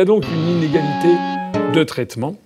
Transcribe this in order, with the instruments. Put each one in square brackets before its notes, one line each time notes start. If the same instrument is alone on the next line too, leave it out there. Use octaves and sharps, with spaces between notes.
[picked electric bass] A2 C3 [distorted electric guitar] C#4 E5
[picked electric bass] F#3 [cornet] G#5
[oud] G#3 D4 [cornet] A4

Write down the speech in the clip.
a donc une inégalité de traitement